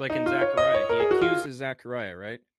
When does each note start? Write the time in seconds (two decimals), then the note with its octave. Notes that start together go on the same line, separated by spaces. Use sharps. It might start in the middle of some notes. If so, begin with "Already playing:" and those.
0.10 D#4
0.26 F4
0.41 C#5
0.57 D#5
0.74 C#5
0.89 A#4
1.00 G#4
1.11 F#4
1.22 F4